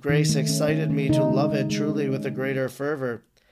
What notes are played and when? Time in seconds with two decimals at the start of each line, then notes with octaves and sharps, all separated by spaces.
0.09 D#3
0.29 A3
0.49 C#4
0.69 D#3
0.90 A3
1.09 C#3 D#4
1.30 G#3
1.50 G#3
1.70 G#3
1.90 C#4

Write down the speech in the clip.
grace excited me to love it truly with a greater fervor,